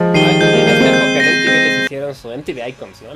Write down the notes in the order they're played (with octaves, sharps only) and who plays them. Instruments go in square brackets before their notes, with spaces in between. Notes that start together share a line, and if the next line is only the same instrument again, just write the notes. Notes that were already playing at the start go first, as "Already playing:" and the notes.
Already playing: [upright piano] F3 G#3
[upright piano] D#3 G3 [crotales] C7 D#7 G7
[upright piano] F3 G#3 [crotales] G6
[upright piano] G3 A#3
[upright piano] G3 A#3 [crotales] C7 D#7 G7
[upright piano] G#3 C4
[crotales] G6
A#6 D#7
[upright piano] G#3 C4 [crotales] G6